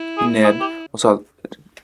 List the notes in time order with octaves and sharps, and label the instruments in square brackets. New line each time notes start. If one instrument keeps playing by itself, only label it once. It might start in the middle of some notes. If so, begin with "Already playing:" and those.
Already playing: [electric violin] E4
[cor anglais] G#4
G#4
G4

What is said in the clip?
ned og sa at